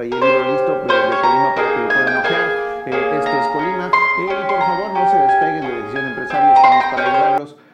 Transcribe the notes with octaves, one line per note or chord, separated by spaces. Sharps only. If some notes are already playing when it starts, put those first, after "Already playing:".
A#4
C#4 G4 C5
C#4 G4 C5
C#5
A#5
A#3 D#4 G#4
G#5
G5
A#3 D#4 G#4 G#5
A#3 C#4 G#4
A#5
C#4 F4 G#4
C6
C#4 G4
C6
A#5
C#4 G4
G#5
C#4 F4 G#4
G#5
C4 G4
A#5
C6
A#5
G5
C#4 G4 C#5 G5
C5